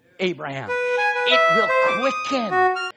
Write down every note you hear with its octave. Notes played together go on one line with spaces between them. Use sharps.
B4
G#5
B4
E5
C5
D6
D#6
F#4
F6